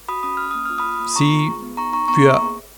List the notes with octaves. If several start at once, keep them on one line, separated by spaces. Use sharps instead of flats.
F#4 B5 D#6
C#4 D#6
C#4 F6
A#3 D#6
F4 F6
B5 D#6
F4
A#3
B3 A#5 C#6
F4
G#4
B3
D#4 A#5 C#6
D#4 A#5 C#6
B3 A#5 C#6
G#4
A#3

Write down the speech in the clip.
Sie für